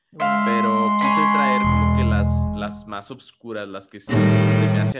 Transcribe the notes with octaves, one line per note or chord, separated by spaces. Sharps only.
G#3 E5 F5 C6
G#4 C#5 B5
E1
A2 D#3 G3